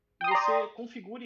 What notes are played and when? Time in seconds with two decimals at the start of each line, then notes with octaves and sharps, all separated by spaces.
0.21 G5
0.24 D#6
0.28 C6
0.31 A#5
0.35 D5